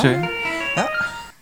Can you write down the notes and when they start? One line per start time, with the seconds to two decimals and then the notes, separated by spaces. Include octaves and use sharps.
0.09 F4
0.23 A#4
0.45 E4
0.60 C#5
0.78 D#5
0.94 F6
1.07 A#5